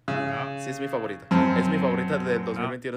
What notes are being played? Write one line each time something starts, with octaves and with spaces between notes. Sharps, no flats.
C#3
F#2 C4 A5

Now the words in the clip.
No. Sí, es mi favorita. Sí. Es mi favorita del 2021